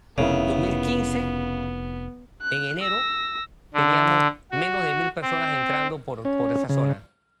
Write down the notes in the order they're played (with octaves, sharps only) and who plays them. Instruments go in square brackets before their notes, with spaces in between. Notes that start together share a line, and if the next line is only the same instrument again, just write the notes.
[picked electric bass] F1 [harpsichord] C#3 [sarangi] B3 [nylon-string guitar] E4 A#4 C#5
[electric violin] F#6
E6 A#6
[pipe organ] D3
F#4
C4
[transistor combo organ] C#4
C#3